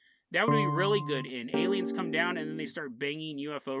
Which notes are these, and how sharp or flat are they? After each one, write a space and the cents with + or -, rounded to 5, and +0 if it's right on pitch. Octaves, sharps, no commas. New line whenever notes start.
D3 -15 C6 +0
A#3 +0 C#4 +15 G4 +0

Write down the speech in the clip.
that would be really good in aliens come down and then they start banging UFO